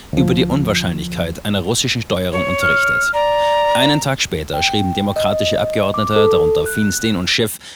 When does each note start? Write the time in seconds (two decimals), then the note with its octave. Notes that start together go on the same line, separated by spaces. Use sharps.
0.13 D2 F3
2.32 C#5
2.62 F6
3.14 D5 A#5
4.54 G5
5.16 D#5
5.94 D6
6.16 A4
6.66 F#6